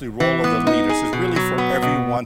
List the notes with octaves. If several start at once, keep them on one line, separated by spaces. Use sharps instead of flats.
E3
B3
D#4
G#4
B2
F#3
B3
B2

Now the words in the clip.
the role of the leaders. It's really for everyone